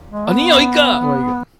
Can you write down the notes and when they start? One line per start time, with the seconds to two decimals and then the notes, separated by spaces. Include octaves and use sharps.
0.10 G#3
0.30 B3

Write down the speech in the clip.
啊，你有一个？我有一个。